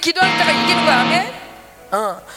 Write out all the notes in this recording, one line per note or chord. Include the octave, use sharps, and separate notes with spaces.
E3 A#3